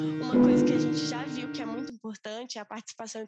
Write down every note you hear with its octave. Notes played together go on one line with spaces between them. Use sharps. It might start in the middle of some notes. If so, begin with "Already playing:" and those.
Already playing: D#3
D3 G#3 B3 F4 B4
D#3
D3
D#3